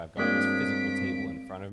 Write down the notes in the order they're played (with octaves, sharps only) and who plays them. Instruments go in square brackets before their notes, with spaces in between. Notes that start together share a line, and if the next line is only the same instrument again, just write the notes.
[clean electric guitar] G2 G#3 [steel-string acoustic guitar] F#3 A#3 D4 [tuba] C4 [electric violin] B6 D7